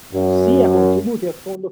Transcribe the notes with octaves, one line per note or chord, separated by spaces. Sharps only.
F#2